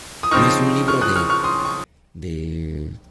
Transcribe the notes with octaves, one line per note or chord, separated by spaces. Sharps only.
D#6
C#3 F3 C4 D#4 C#6 F6
C#6 F6
D#6 F#6
C#6 F6
C#6 F6
C6 D#6
C#6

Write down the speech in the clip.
no es un libro de, de